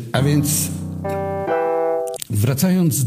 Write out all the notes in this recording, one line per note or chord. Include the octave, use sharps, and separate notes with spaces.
F#2 D#3
G3
E3 G4 B4 E5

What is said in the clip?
a więc wracając